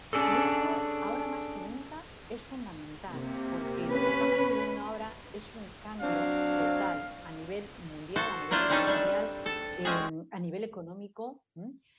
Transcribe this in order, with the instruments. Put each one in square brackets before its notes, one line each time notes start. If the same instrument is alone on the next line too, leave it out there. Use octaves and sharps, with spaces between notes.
[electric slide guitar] C#4 D4 G#4 A4
[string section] C3 A#3
[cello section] C#4 B4
[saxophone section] F#3 C4 D4 [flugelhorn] F5
[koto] F#4 A4 C5
A#3 D4 E4 F4 C5
G3 C4 C#4 D#4 G#4 A4
G3 D4 E5
A4
G#3 C4 C#4 F#4 G#4